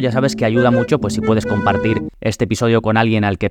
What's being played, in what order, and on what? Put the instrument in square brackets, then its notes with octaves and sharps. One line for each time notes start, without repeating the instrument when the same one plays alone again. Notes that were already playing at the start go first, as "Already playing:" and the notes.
Already playing: [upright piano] A1 F3
A1
[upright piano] D#2 [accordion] C5
[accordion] C5
B4
[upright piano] F1
[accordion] A4
[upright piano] D#2 [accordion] B4
[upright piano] D#3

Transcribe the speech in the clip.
Ya sabes que ayuda mucho, pues si puedes compartir este episodio con alguien al que